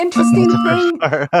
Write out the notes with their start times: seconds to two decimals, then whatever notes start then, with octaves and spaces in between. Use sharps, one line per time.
0.15 A#3 D6
0.49 E6
0.66 F6